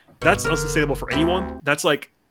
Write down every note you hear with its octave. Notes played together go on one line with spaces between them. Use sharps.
G#1 G2 B2
F1 D3 A#4 A#5
F1 D2 C4 E4 G4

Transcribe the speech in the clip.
that's unsustainable for anyone. That's like